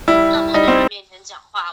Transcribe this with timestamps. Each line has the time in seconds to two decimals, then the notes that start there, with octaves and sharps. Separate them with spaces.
0.08 G3 E4
0.54 G3 D#4
0.68 C4